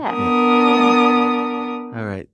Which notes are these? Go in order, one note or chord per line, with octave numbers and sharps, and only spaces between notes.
B3 D4 A#4 D#6